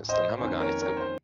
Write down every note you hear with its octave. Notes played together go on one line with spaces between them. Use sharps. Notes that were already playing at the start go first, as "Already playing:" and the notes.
Already playing: A1 A2
C5 D#5
F2 D#3 A#3 C#4 C5
A#4 C#5
A#4 C#5
C5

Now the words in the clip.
ist, dann haben wir gar nichts gewonnen.